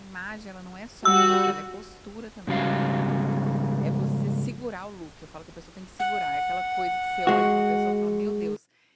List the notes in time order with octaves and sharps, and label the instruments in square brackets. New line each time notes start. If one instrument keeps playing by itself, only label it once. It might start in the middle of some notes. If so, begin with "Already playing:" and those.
[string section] G3 F#4 [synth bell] E6
[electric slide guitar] G#2 C#3 G3 F#4 F5
[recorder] F#5
[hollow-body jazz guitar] G#3 F#4